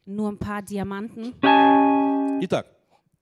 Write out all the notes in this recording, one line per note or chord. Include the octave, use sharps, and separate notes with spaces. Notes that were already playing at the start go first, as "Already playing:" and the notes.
C#4 G4 D#5 F#5 G#5 A5